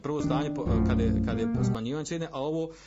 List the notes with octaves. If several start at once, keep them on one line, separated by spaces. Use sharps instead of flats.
D#3 D4
A#1 F#2 A2 F3
A#3
B2 G3